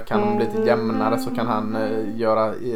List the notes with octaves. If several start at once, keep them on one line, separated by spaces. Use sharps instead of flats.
G#3
A3
C4
B3
C4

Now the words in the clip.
Kan de bli lite jämnare så kan han uh, göra